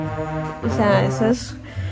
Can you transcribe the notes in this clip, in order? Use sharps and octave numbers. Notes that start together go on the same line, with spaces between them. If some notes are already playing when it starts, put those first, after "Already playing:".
Already playing: D#3
D3
C3
A#2
C3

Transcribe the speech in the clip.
o sea, eso es,